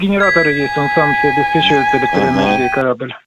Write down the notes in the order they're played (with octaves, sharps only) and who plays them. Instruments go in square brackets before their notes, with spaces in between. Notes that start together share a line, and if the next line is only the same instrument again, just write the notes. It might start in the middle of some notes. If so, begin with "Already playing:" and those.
[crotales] G#6 B6
[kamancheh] G#5
[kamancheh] G5 [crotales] D#7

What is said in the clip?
генераторы есть, он сам себе обеспечивает электроэнергией ага. корабль.